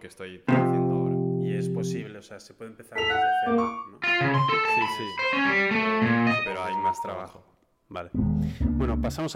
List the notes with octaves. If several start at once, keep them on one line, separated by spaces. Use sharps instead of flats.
F2 G#2 C3
A4 B6 F7
F#5 F#6
G6
A#3 D6
C#6 D6
F4
C#3
C6
A4
A5
B5
C5
C#4
G3
A3
A#2
D#5
A#5
D#1 G#3 B3
C#2 A#3 B3 D4